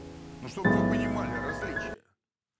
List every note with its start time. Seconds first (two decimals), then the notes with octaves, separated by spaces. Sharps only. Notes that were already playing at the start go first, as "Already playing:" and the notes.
Already playing: E2 C#3
0.65 B1 A2 G#3 B3 A6
1.35 A6
1.48 G#6
1.62 F#6
1.76 G#6